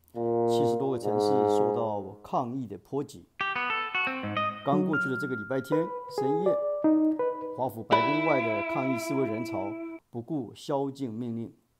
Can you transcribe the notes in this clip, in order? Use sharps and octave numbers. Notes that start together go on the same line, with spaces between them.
A#2
G#2
G4
B3
A4
F#4
C4
G#2
D#5
F#3
F6
B4
G#4
D5
D#4
B4
E4 B4 D5 B5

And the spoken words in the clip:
七十多个城市受到抗议的波及。刚过去的这个礼拜天深夜，华府白宫外的抗议示威人潮不顾宵禁命令，